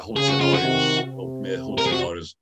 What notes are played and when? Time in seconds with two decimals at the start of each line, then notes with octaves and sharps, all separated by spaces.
0.16 C#3 G#4
0.29 F#4
0.40 F4
0.53 F#4
0.60 C3 D#3
1.04 C3
1.78 A#4
1.86 G#4
1.92 F#4